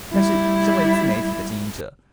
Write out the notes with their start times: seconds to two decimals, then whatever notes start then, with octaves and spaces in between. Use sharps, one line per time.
0.12 G3 E4